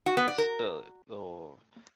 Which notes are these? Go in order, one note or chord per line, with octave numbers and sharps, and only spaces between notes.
F#4
B3
D5
A#4